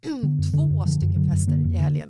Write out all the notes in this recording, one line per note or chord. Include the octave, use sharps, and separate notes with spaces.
D3 B3
F#2
D3
F#2
D3 F3
F#2
D3 F#3
F#2
D3 A#3
F2
D3